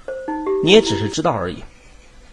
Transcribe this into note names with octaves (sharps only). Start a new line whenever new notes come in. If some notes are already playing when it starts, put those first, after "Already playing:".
C5
D#4
G4
E4
E4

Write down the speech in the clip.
你也只是知道而已。